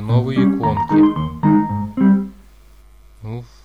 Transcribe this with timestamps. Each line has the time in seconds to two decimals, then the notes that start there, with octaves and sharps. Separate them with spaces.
0.09 A#2
0.36 G3 C#4
0.63 D#2 A#5
0.77 A#5
0.89 D#3 G#3 D#4 A#5
1.03 C6
1.16 D#2 C6
1.43 D#3 G#3 D#4 A#5
1.69 G#2
1.97 G3 C4